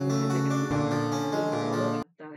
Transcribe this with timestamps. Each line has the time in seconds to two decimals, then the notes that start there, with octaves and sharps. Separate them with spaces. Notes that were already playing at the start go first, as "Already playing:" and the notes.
Already playing: C#3 F#3
0.10 A3
0.30 F#4
0.50 D4
0.71 A#2 D3
0.91 F3
1.12 C#4
1.33 G#3
1.52 A#2
1.73 F3